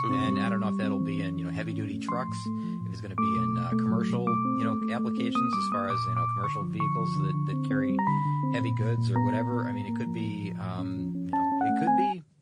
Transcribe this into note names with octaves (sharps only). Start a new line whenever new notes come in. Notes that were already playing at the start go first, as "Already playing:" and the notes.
Already playing: C3 C#6
C4
G3
G3
G3
C4
E3
C#4
E3
A2
C#4
A3
F3 C6
A2
A3
F3
A2
A2
A3 D6
B2
B2
A3
F#3
B2
A3 D6
C4
A3
A3
A3
C4
A#3 D#6
G3 D6
A#3 D#6
A#2 D6
A#2
D6
A#2
D3 C#6
F3
D3 C#6
F3
D3
D3
C4
C4
G3
A#5
D3 B5
D3
C4
A#2
A#2
A#2
B3 A#5
A#2
B3
A2
A#3
F3
A2
F3
A2
C#4
F3
C#4
C#4 A5
C#4
F#5
A3
C4 G#5